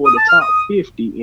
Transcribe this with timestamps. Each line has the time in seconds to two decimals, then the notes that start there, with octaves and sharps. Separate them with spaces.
0.06 D#6
0.17 A5
0.29 F6
0.40 D#6